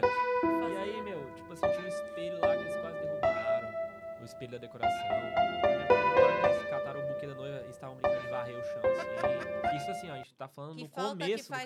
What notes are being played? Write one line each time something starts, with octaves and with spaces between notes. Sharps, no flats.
B4
E4
D5
D5
E5
F5
E5
F5
D5
B4
C5
D5
D5
C5
D5
F5